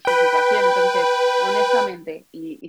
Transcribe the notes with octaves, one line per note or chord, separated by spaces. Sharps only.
B4 G5